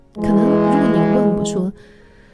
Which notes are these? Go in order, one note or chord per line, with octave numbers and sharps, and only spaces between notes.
E3 G#3